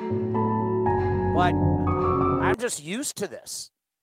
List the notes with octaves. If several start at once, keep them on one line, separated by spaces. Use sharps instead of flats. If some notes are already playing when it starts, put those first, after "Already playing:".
Already playing: F#3 A3 A#5
A2
A3 A5 B5
F#3
F#1 G#5 A#5
F#1
D3
F2
F#3 C#6 D#6
D6 E6
C#3
D6 E6
F#3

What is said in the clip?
But I'm just used to this.